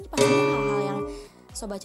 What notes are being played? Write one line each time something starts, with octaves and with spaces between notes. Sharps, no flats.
C#3 D4